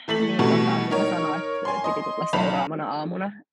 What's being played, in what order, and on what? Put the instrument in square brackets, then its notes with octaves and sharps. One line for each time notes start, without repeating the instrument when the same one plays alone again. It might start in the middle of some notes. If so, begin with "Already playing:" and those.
[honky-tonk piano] E3 A3 B6 F#7
B2 E3 G3 A3
D#4 A#4 C#5
G#5 C6
D#5 C6
B1 B5 F7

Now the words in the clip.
niin tota, sitten ne sanoi, että piti tulla seuraavana aamuna,